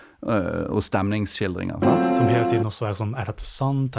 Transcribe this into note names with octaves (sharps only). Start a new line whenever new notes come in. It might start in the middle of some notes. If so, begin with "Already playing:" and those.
F#3 A3 C4 F4